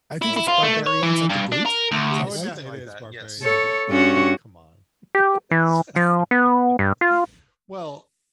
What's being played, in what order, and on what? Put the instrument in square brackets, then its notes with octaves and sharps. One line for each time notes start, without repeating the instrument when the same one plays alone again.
[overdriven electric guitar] E4
E4
F4
A3
C#5
E3
G2
D4
A#4
D2
[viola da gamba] A4 C#5
G2 C#4 F#4
[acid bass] G4
E3
F3
B3
G2
F4